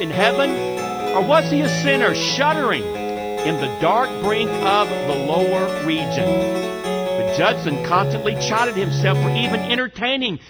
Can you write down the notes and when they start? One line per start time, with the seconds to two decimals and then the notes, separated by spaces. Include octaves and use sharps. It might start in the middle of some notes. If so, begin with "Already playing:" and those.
Already playing: A3
0.13 F#3
0.20 G#4
0.34 F#3
0.43 E4
0.49 F#4
0.56 B2
0.77 G#2 A4
0.99 G#2
1.07 B4
1.21 A1
1.35 C#5
1.42 A1
1.64 A1 D5
1.86 G#3
1.94 C#5
2.08 E3
2.22 B4
2.29 A1
2.51 G#3
2.73 G#3
2.94 G#2
3.16 G#2
3.37 G#3 A4
3.58 G#3
3.80 G#2
4.03 G#3
4.24 A1 G#4
4.46 G#2
4.53 F#4
4.61 E4
4.67 G#2 F#4
4.82 D4
4.89 F#3
5.11 A1 F#4
5.32 F#3
5.39 D4
5.54 A3
5.68 D4
5.76 A3
5.97 A1 C#4
6.19 F#3
6.27 E4
6.40 A3
6.55 F#4
6.62 A3
6.84 F#3 G#4
7.06 F#3
7.27 A3
7.49 A1
7.70 B2
7.92 C#2
8.13 C#2
8.36 B2
8.56 A3 A4
8.79 C#2
8.99 C#2
9.14 B3
9.21 B2
9.44 F#2 D4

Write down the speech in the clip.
in heaven? Or was he a sinner, shuddering in the dark brink of the lower region? But Judson constantly chided himself for even entertaining